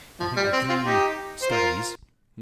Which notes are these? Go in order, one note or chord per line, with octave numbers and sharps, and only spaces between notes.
F3
G3
C4
C4 F4
D#4 G4
C5
F4 A#4